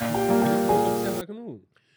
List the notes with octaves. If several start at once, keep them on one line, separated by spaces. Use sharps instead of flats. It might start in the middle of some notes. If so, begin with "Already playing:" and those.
Already playing: A#2 F4 F5
G4 G5
G3 A#3
G4 G5
A#2 G#4 G#5